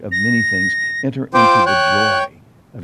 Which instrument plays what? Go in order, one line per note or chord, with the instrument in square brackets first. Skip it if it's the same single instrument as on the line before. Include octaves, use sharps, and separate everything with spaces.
[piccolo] A#6
[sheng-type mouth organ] F4 C5 G5 [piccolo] D6
[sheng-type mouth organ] C#5 G5 [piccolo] F#6